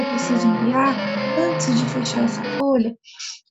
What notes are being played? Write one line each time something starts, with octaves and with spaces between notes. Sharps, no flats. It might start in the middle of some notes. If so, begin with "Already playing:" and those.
Already playing: C4 C#5
F3
C3
G#3 D#5
D5
C#5
C3 C5
D#3
C3
G#3
D3 B4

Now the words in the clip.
eu preciso enviar antes de fechar essa folha?